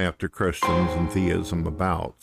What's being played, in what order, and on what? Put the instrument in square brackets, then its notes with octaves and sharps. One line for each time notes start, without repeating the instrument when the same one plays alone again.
[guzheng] G#2 F#3 G#5 [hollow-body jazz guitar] G5 C6